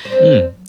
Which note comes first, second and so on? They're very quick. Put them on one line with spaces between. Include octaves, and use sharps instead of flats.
C5 D4 C4